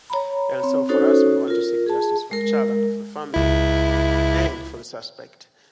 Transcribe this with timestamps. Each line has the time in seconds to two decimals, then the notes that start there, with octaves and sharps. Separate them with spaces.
0.10 C#5 A#5 B5
0.60 C4 C#5
0.89 C#4 D#4 F#4 A4 C5 C#5
1.48 F4 A#4
1.86 G#4 A5
2.31 G#3 A#4
3.34 C#2 E4